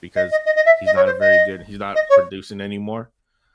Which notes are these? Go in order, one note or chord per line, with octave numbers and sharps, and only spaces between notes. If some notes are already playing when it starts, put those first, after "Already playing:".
D#5
D#5
D#5
D#5
E5
D#5
C#5
C5
D#5
D#5
C#5